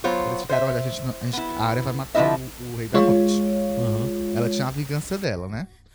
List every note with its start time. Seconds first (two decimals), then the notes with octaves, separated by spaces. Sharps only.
0.04 F#3 B3 F4 C5 C#5
0.49 C5 E5
1.33 B3 E4
2.15 D3 F3 G#3 E4 D#5 E5
2.94 G#3 F4 C#5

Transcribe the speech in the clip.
eles ficaram, olha, a gente, não- a, gente, a área vai matar o, o Rei da Noite. Aham. Ela tinha a vingança dela, né?